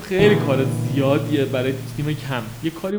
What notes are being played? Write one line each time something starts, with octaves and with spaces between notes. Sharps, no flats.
A#2 D3 E3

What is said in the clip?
خیلی کار زیادیه برای تیم کم. یه کاری